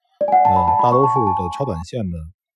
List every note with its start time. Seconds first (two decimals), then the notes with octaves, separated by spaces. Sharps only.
0.21 D5
0.28 G#5
0.32 F#5
0.45 A5
0.56 B5
0.68 A5
0.79 B5
0.92 C#6
1.03 A5
1.16 G#5
1.27 A5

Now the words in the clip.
呃，大多数的超短线呢，